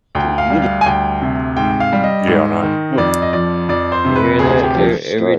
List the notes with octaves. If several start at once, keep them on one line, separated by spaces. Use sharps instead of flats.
D2 G5
F5
G3
F5
G#5
D2 G5
C3
G#2 G5
F5
G3
D#5
G#2
D#3
F2 D5
D#5
F3 D5
F2 D5
C5
C3
B4
D2 G#4
G4
F3